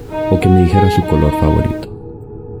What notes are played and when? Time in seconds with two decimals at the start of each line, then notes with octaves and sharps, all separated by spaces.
0.11 D#4
0.43 F#4
0.74 G#4
1.04 D#4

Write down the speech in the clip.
o que me dijera su color favorito.